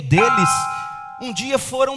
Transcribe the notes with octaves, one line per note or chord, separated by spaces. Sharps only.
G5 G#5 C6 E6 F6